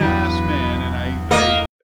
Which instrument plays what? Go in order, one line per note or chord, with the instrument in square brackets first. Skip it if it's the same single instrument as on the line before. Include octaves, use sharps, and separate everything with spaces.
[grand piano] E2 G2 [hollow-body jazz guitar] F#3 [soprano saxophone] B4
[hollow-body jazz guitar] A3 [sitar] A#3 [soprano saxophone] D#5